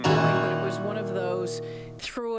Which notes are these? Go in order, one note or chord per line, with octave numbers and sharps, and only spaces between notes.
A#2 D#3 E4 F#4 A#5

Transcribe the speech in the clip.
on going, but it was one of those throw